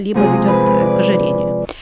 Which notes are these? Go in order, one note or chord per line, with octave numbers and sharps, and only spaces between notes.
C3 F3 G#3 G#4
B4
D5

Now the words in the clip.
либо ведет э, к ожирению.